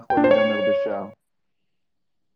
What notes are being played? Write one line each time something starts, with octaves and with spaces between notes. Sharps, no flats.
G5
D4
C5
C#5